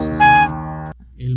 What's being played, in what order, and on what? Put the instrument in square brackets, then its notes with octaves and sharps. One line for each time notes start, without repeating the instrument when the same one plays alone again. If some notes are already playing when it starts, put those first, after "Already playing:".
Already playing: [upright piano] D#2 D#3
[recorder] G#5